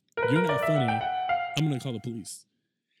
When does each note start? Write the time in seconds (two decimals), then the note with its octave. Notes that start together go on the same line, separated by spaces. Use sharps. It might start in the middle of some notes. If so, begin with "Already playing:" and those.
0.17 A#4
0.22 B4
0.36 A#4
0.49 D5
0.63 E5
0.76 F#5
0.88 G5
1.01 F#5
1.29 F5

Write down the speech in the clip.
You're not funny. I'm to call the police.